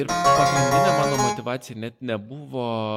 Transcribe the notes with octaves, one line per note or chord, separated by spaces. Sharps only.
F3 D#4
C#3 C#5
D#5
F3
F5
C#3 G#5
C#3 A#5
G#3
G#3
A#5
G#3 G#5